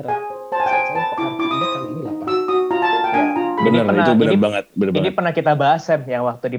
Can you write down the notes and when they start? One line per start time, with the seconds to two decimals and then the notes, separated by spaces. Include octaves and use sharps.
0.08 G#4 G#5
0.30 C5
0.52 C5 A5
0.60 G#5
0.66 G5
0.73 C5 G#5
0.95 B4 A5
1.18 E4 D6
1.39 E4 D6
1.51 D#6
1.61 C5 D#6
1.72 D#6
1.83 D#4
2.05 D#4
2.27 F#4 E6
2.48 F#4 D#6
2.71 F4 A#5
2.82 A5
2.93 A#4 A5
3.04 G5
3.14 D4 G#5
3.36 F4 A#5
3.58 G#4 B5